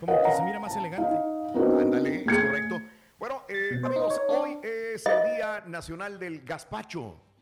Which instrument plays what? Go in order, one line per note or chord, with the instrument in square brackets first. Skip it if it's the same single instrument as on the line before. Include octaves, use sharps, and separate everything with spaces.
[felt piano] A#4 B4 C#5 D#5 F5 F#5
F5 F#5 A#5
A5
D#4 F5
B3 C4 D4 D#4 F#4 A#4
A3 G#4 G#6 C#7
[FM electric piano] A6
B2
C5
D#4
C#5
D4
[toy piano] D#5